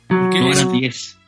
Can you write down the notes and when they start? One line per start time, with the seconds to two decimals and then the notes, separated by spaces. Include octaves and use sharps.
0.11 F#3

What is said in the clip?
Porque no, eran 10.